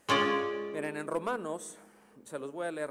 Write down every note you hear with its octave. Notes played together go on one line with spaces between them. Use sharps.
G#3 C#4 F4 D5